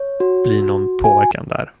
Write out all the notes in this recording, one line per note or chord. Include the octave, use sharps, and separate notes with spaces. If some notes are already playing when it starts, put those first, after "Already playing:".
Already playing: C#5
F#4
F#4
G#5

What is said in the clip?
bli någon påverkan där.